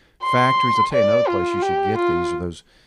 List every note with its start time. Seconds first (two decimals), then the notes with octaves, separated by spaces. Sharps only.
0.23 C6
0.93 D5
1.28 F4
1.62 G4
1.97 F4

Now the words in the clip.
factories. I'll tell you another place you should get these are those